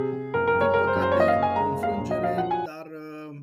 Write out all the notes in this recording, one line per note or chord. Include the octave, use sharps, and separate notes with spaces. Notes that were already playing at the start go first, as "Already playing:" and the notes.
Already playing: C3 G#4
C3
F#1 A#4
A#4
F#1
C#5
G#3 A#4
C5
F#2
C5
A#3 C#5
D#5
F5
F#1
G#5
G#3 A#5
D#2
F5
A#1
D#5
F#3
F5
F3 F#5
G#5